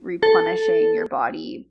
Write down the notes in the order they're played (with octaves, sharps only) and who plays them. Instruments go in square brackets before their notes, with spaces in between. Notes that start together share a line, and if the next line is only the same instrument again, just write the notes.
[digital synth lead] A4